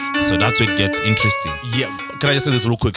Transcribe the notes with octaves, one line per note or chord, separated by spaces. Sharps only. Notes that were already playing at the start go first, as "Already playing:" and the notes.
Already playing: C#4
D4
A4
D4
A4
C#5
G#4
C#4
C#4
F#4
F#4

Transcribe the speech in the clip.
So that's where it gets interesting. Yeah, can I just say this real quick?